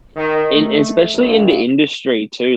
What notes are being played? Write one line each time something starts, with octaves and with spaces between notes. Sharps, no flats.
D#3
A3
A#1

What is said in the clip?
In especially in the industry too.